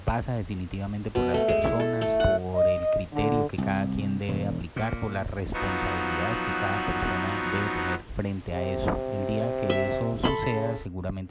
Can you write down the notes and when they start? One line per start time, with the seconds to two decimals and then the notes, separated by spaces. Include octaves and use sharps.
1.15 B2
1.34 A3
1.48 G#3
1.64 E4
1.80 A4
2.01 A3
2.20 F#5
2.55 D#5
3.13 D3
3.58 C2
4.28 E1
4.76 A#2
5.53 F3 F#3 B3 D#4 F#4
8.53 C3
9.70 E5
10.23 A4 B5 C6
10.52 C#3